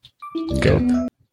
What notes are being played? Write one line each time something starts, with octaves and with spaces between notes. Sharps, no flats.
D6
E4
D5
D#2
B3
E5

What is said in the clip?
Gelb.